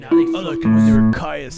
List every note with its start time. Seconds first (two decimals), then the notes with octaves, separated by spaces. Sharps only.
0.12 E4
0.65 A2